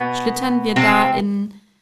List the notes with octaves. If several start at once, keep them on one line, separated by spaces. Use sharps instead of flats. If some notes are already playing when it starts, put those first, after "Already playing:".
Already playing: B2 B3
C3 C4